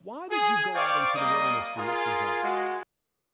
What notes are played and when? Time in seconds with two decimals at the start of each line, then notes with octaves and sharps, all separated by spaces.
0.31 G#4
0.74 C5 D5 F5 G5 C#6 D6
1.15 G3 A#3 D#5 D#6
1.76 F4 G#4 A#4
2.43 G#3 F#4